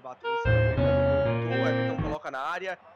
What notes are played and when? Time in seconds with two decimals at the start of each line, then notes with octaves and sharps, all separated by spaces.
0.24 A#4
0.45 D#2 A2 C5
0.77 E2 C3 B3 C#4
1.25 A#2
1.50 C4
1.98 F#1 D#3